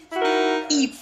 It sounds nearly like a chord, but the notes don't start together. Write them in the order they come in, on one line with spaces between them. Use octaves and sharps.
E4 F#4 A#4 D#4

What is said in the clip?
Y